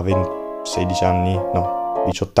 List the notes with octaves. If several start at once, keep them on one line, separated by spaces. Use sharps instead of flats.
G#3 C#4 E4 C#5
D5
E5
A#3 D#4 E5
D#5
F3 A#3 C#4
D5
A3 C#4 D#5